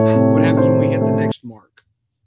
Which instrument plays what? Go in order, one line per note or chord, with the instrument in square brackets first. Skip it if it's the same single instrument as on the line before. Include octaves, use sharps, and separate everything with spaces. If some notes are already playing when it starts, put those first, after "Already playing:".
Already playing: [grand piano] A2 A3 C#5
C3
D#3
D#3 C5
C3
A3